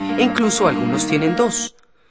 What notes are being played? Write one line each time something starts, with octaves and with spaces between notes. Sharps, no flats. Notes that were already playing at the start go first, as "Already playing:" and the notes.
Already playing: G2
A#3
A#3
A#3
G2
A#3
D#3
A#3
A#3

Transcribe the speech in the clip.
e incluso algunos tienen dos.